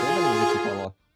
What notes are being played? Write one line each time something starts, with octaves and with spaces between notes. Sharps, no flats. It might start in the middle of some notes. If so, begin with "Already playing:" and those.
Already playing: F4 G#4